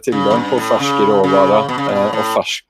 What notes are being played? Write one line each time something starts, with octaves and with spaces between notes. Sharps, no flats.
C#3
F#2
G2
A2
C#3
C#3
B2
C#3
B2
A2